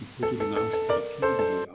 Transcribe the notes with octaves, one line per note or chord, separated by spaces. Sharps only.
A4
A4
A4
A4
A#4 D5
A4 C5
A4